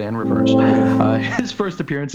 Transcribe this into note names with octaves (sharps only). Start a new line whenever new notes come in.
A2 G3 C4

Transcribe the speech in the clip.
and reverse. Uh, his first appearance